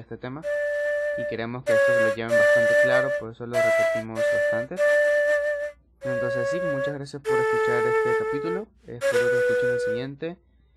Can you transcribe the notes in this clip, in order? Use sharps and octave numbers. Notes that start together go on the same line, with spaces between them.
D5
D5
C#5
D5
E5
D5
D5
C#5
A4
C#5
B4